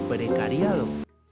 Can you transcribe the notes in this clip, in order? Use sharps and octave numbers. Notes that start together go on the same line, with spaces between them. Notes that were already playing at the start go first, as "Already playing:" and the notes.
Already playing: G2 F3 C4
F3 C4 G4 C5
D2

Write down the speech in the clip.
precariado?